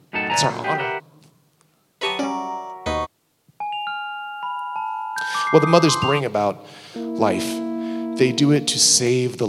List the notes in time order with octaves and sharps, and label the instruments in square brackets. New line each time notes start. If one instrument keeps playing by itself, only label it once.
[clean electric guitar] F#2 A2 D#4 A4 F#5 A5
B4 C#5 D5 E5 G#5 A#5
A#2 D3 F#3
F#3 B3 G4 G#4
G4 A#4 B4 E5 F#5
[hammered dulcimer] F#3 E5 [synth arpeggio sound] G4 A5 A#5 [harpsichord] B4 C#6 D#6
[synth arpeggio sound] G3 C#4 [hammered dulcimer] F#4 A#4 [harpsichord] D5
[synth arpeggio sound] D#2 [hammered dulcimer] B2 F3 C#6 [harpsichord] D#4 B4
[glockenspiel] G#5
F7
F6
B5
A5
G6
D6
C7
D#6
C6
F7
[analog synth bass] A#3 [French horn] E4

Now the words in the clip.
that's our honor. Well, the mothers bring about life. They do it to save the